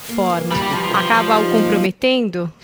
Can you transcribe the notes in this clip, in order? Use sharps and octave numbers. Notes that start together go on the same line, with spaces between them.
A#3
E3
G2 G3
G3
G2 F3
F3
G2 F3
G3
D#4
A#3